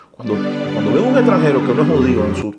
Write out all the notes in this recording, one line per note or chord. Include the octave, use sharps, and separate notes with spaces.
D3 G3 B3 D4 D5
D3 G3 B3 D4 A4
G#4
F2 D3 F#3 G4